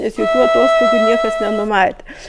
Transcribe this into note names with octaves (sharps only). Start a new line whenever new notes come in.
E5